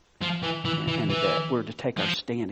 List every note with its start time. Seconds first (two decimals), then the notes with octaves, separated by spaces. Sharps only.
0.22 F3
0.43 E3
0.65 E3
0.88 E3
1.10 E3
1.97 F3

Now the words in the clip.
And, and that we're to take our stand